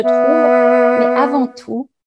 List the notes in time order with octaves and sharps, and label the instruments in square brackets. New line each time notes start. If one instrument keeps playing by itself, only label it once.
[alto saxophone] B3 [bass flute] E5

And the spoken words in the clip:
trouve. Mais avant tout,